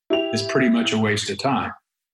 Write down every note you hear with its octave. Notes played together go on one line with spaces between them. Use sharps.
E4 G4 F7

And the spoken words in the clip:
is pretty much a waste of time.